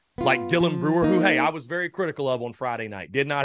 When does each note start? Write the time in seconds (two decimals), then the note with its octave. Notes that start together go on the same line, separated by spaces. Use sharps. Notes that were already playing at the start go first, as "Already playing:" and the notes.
0.18 B3 F4
0.61 F3
1.02 A#3 D#4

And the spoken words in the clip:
like Dylan Brewer, who, hey, I was very critical of on Friday night, did not